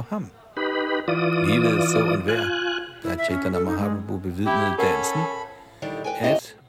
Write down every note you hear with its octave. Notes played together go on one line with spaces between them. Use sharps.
D#4 G4 B4 B5
E3 F4 D5 D#6
F4 G#5 F#6
E4
E5
C#4
A4
D#4
G#3
E4 G4
C#4 A4 A#4 F#5 B5
D3 D#3 G3 D4 G4
B4 G5 G#5
G#2 C4 C#4 E4 G4 D#5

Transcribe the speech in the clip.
ham. Ligeledes så en hver, da Chaitanya Mahaprabhu bevidnede dansen, at